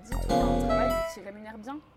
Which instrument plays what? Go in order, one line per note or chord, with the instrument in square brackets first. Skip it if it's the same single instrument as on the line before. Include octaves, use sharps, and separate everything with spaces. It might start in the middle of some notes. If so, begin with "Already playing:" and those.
[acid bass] F1 [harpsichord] A#5
[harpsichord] C#3 A#3 B3 [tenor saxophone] F3
[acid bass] F1
[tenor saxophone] E5
[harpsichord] B5